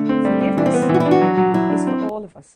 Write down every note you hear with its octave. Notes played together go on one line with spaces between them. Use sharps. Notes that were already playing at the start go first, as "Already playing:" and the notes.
Already playing: D3 A3
C4
G3
G3
E3 D4
C4
B3
C4
E3
F#4
E4
D4
F#4
F#3
F#3
F#3 E4
D4
C4